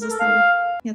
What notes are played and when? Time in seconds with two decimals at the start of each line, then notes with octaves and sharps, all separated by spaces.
0.01 A#4
0.10 A4
0.20 F5